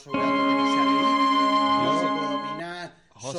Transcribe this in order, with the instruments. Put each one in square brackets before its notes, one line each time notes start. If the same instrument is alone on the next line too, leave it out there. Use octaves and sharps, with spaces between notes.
[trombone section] G#3 [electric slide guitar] C#4 [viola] C6